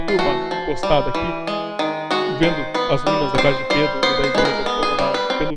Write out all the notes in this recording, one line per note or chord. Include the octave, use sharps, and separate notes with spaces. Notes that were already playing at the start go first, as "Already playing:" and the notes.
Already playing: E3
F4
A3 F#4
F3
G3
E3
G#3
D#3
G#3 F#4
D#3 C5
B3 B4
G3
C#5
C4 C5
G3 C5
B3 C5
C5
G#3 B4
A#4
B3
G#4
G3
B4
C4